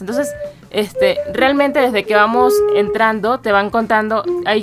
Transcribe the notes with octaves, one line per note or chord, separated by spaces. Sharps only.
D5
C5
D5
E4
D5
B4
A4
G#4
F4